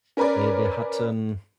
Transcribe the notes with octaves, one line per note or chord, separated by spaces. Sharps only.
C#4 A#4 B4 C#5 D5